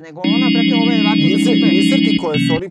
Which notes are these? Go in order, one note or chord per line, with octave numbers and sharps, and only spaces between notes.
F3 F#3 G#3 C#4 D#4
C3 E3 F#3 A#3 C#4